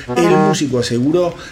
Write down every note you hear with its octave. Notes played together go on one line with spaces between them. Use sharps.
B2
B3
G#3
D#3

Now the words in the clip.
el músico aseguró